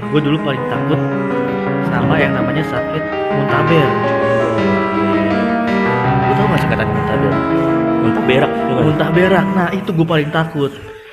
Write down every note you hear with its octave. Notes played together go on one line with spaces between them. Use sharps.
G#3
D#3
G#3
B3
C#3
C#3
G3
B3
G3
C#3
E2
C#3
D#5
D#4
G#4
D#5
D#4
G4
G#3
A#2
G4
G#3
C#4
C#5
E4
G3
E4
E4
D#4
A#3
A#3
G3
B2
C#2
C#2
G#3
E2
E2
G#3
C#3
E4
E3
A#3
E4
A#3
G4
A#3
E4
D#3
G3
G3
G3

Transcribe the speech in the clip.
Gue dulu paling takut sama yang namanya sakit muntaber. Anjay. Iya iya iya. Lu tahu gak singkatannya muntaber? Muntah berak bukan? Muntah berak. Nah, itu gue paling takut.